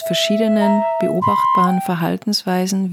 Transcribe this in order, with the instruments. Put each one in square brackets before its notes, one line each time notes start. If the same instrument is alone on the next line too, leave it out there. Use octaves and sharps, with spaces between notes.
[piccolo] E5
[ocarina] A#5
[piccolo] B5 [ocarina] C6
[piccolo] G5